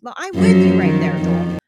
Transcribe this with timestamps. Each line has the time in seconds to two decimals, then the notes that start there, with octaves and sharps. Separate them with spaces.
0.34 F#2 F3 F#3
0.82 D#3
1.19 F2